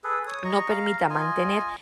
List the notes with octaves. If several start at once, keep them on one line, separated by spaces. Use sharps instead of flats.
G#4 A4 B4
C#5 D#6
D#5 A#5 C#6
F5 A#5
F4 D#5 G#5